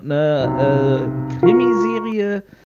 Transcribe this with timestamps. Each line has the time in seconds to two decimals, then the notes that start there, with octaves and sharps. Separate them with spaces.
0.40 B1 C3
1.43 F4 A#4 C#6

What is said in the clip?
Eine äh, Krimiserie,